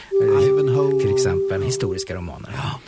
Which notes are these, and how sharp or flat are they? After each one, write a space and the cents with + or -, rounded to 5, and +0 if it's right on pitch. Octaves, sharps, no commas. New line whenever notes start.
G4 -5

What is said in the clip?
eh, Ivanhoe. Till exempel, och, historiska romaner. Ja.